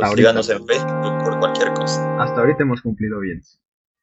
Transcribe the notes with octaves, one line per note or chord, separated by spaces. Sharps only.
E2 A#2 G#3
D#3 A#3 C#4 G4 A#4 C5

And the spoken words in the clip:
pues síganos en Facebook por cualquier cosa. Hasta ahorita hemos cumplido bien.